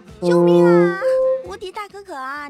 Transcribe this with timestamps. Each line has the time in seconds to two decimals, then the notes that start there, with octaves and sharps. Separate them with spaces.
0.23 F3
1.02 C5